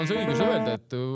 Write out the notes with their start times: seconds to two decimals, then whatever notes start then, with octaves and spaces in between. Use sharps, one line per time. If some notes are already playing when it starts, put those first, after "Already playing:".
Already playing: D#3
0.15 A3
0.28 A#3
0.40 A3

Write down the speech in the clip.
on see õigus öelda, et